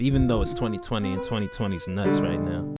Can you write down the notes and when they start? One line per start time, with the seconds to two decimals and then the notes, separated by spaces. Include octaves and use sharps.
0.07 F4
1.03 C4
1.16 B4
2.05 B2 D3 G3 G#3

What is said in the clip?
Even though it's 2020 and 2020's nuts right now.